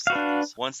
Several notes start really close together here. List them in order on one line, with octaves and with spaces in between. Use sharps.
F5 F#4 B4 D4